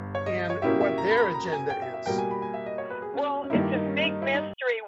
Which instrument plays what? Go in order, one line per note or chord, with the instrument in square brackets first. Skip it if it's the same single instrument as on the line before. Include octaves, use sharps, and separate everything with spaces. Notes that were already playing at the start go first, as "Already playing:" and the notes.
Already playing: [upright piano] G1 G2
[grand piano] C#5
D#5
D#5
C#5
[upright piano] B2 A#3 C#4 E4 G4 [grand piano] E5
[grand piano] E5
A#5
B5
A#5
B5
A#5
A#5
G#5
G5
E5
E5
[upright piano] B2 G3 A#3 [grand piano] G5
[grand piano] G#5
B5
G#5
E5
D#5
C#5
B4
G#4
C#4
C#4
[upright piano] G2 D#3 A#3 E4 [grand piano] D#4
[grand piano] G4
D#4
C#4
D#4
E4
D#4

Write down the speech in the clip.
and what their agenda is? Well, it's a big mystery